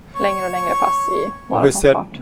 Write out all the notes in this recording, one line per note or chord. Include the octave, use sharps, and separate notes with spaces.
C#5 C#6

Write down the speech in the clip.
längre och längre pass i och hur ser maratonfart.